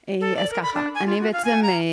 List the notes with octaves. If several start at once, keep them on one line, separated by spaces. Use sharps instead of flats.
A4
D5
A#4
B5
D4
G#5
F4
F#4
F5
G#5
A#5